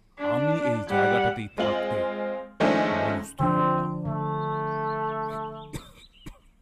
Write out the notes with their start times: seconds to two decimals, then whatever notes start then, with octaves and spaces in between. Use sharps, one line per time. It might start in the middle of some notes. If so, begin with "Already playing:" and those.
0.19 D4
0.88 G3 F#5
1.58 G#3 C4 F4 F#7
2.60 D#3 F3 G#3 A3 C#4 D4
3.40 D3 F3 C4 D4
4.05 D3 A3